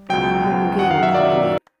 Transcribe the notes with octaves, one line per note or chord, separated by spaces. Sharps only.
C#2 B2 F#3 G5
C#2 B2 F#3
F#2 D#3 F#3 F#5
F5
E5
F#2 D#3 F#3 D5